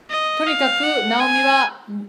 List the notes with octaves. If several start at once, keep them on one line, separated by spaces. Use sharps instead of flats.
D#5
F5
F#5
G#5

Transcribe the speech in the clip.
とにかくナオミは